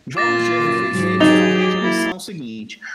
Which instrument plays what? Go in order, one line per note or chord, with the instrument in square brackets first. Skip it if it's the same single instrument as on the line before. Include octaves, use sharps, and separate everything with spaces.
[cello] A#2 F4 [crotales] D6 A6 A#6
[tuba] F#2
[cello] G#2 [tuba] F#3
[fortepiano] D#4 [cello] G4 G#4 [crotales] A6 F7 G7
[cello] A#3 E4